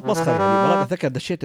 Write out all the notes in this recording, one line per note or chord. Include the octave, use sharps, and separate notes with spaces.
C3
E3
E3
G3